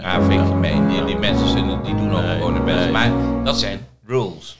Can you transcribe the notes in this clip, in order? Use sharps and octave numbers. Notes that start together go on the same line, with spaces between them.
F#2 E3 G#3 C#4
C#2 C#3 E3 G#3
C#2 B2 A#3 C#4
G#1 G#2 D#3
C#2 B2 A#3 C#4
B1 B2 A#3 C#4